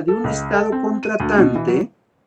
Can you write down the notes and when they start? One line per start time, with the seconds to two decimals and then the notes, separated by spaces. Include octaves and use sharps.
0.08 A4
0.24 C#2
0.53 A4
0.72 C4
1.03 D#7
1.20 D2
1.38 B2
1.55 E3
1.68 F#3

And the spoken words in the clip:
de un Estado contratante